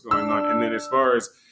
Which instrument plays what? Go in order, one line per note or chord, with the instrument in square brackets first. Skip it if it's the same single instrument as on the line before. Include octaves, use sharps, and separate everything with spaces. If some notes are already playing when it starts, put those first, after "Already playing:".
[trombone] D4 [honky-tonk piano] E6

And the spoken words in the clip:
going on. And then as far as